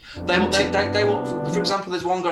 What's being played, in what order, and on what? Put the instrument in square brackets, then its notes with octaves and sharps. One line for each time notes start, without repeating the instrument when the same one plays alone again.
[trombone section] C2 B2 B3 D4 [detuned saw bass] F2
[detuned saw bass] F2
E2
F2
G2
A2
C3
D3
F3